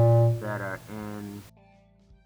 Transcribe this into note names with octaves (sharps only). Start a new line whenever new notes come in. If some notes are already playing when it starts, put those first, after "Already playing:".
Already playing: A#2